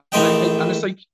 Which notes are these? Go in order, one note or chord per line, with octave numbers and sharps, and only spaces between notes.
A#1 E3 A3 C4 D#5 G5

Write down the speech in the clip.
And, I, and it's like,